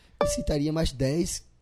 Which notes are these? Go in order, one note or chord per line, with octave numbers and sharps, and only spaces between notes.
D5